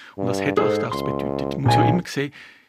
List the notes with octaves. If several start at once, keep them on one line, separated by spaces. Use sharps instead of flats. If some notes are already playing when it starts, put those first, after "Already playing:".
G2
G#2 G#4 A4 C5
C#2 C6
C2 A#2 G#5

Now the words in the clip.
Und was hat das bedeutet? Man muss ja immer sehen,